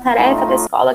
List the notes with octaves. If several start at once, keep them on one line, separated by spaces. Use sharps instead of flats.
A2 A3 D#4
F4
D#4
F4